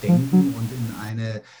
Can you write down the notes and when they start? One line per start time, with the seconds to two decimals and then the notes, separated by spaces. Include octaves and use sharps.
0.08 F3
0.33 F#3